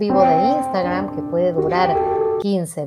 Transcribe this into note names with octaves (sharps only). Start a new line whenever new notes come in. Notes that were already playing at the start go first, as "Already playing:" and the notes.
C4
D4
F#4
G4
A4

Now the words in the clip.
vivo de Instagram que puede durar 15,